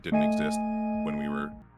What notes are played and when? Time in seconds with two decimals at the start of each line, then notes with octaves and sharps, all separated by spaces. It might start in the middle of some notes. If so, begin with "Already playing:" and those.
0.12 A3 D#5 G#5 D#7